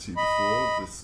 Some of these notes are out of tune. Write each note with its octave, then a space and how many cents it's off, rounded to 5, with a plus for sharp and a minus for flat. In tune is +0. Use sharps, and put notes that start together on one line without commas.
D#5 +0 B5 +0